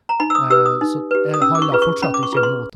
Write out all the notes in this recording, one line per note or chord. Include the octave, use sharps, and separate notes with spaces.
A#5
D#4 B5
E6
D#6
G4 B4 E6
D#6
D#4
G4 B4
D#6
C#4 E6
D6
C#6
F4 G#4 B4
C#6
C#4 B5
D6
C#6
F4 G#4 B4
C6